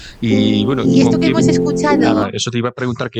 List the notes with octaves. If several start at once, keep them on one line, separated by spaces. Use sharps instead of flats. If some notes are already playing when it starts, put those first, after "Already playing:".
G3 C4 G4 C5
C3 F3 A3 C4
C3 F3 A3 C4
G3 C4 D#4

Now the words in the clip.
Y bueno, Y esto ¿con que qué- hemos escuchado, eso te iba a preguntar, que